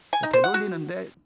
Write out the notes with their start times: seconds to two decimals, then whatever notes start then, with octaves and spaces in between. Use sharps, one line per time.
0.13 G#5
0.23 D#4
0.33 C5
0.44 F#5
0.54 F#4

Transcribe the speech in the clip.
되돌리는데